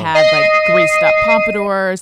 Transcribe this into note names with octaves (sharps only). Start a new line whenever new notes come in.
D#5 C7 D#7